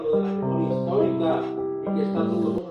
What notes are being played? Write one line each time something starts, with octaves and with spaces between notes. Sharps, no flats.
G3
C3
C5
E4
G4
G4
G3
A2